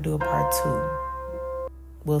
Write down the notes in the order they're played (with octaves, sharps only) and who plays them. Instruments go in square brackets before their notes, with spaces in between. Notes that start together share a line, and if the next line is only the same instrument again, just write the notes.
[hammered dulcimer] F4 C5 A#5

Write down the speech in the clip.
do a part two. We'll